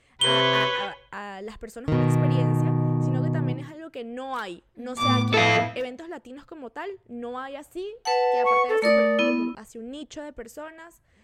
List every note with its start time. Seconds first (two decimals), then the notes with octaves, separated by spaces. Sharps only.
0.21 C3 B4 C#5 G7
1.88 B2 D#3
4.99 A2 B3 D6
5.34 E4 A4 F5
8.05 B4 F#5 A5
8.45 C#6
8.68 A4
8.82 A3 A#4 D5 D#6
9.19 B3 E4